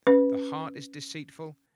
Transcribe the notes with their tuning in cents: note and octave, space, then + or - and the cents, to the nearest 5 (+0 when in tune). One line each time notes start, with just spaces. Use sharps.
C#4 +0 B4 +0